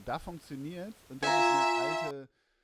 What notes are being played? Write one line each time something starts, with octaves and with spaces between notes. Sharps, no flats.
F4 E5 G#5 A#5